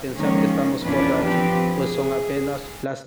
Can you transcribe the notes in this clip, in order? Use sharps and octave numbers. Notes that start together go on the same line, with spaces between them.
D#3 F3 G#3 A#3 C#4
E2 A#2 C#4 D4 B4
F3 C4 D4 G4 B4
G#4